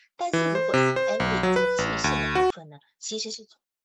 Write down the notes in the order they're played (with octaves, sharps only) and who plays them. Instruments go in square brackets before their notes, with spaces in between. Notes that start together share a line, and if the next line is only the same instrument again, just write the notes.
[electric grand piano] E3
C5
C3
C5
B1
F#3
B4
A1
D2
F#4